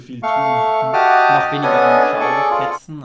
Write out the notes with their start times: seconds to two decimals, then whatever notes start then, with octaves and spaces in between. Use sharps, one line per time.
0.23 A3 F5 C#6
0.93 F#4 G4 D#5 A5 D6 F6
1.63 B3 C#4 D4 A4 D#5 G#5
2.21 G#4 A4 D5 C#6
2.51 F4